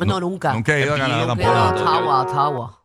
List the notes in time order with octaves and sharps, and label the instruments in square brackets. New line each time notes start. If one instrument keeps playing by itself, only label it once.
[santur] F#3 G#4 A#4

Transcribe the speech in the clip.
No, nunca. Nunca he ido a Canadá ido a tampoco. Ottawa, Ottawa.